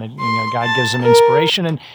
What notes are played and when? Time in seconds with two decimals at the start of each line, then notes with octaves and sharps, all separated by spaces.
0.20 C6
0.62 A5
1.02 A#4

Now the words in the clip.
And, you know, God gives them inspiration, and